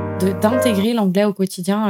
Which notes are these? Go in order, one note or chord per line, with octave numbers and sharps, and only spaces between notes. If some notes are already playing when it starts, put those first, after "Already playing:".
Already playing: G2 D#3 G3 A#3
C5 D#5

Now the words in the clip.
d'intégrer l'anglais au quotidien.